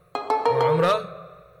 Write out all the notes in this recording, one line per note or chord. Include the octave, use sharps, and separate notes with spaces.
G#4
A4
A#4
A#4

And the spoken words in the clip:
or umrah